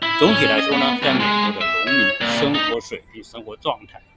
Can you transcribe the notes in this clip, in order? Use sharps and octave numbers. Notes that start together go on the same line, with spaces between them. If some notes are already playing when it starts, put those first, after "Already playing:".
E4
C#4
D#5
B3
C2
G#3
E5
C#5
A#2
D#4